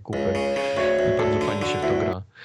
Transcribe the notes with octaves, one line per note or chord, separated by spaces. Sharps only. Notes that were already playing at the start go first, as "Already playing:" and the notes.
C#2
C#3
C#3
D2 C#5
D2
D2 A4
D3
D3 F#4
D2 E4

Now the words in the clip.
kupy i bardzo fajnie się w to gra.